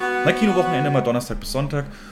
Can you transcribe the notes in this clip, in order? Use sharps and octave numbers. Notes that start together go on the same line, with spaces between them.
B3 F#4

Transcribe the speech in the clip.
Na, Kinowochenende mal Donnerstag bis Sonntag.